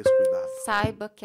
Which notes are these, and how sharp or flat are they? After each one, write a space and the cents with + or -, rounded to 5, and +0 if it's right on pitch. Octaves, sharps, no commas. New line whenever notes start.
C5 +5